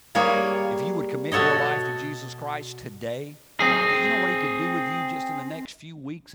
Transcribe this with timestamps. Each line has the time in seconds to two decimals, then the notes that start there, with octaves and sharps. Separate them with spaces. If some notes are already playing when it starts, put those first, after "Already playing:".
0.15 G3 A#3 G#4 A#4 C#5
1.32 B2 F#4 A4 C#5 D#5
3.60 C4 G#4